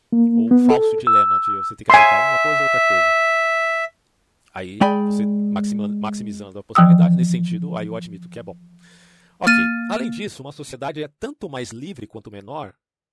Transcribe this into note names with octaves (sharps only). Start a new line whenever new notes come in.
A#3
B3
A4
E6
E5 G#5 C6
G#3 D5 G5 G#5 B5
E3 F3 G5 D#6 E6
A#3 F6 A6 D#7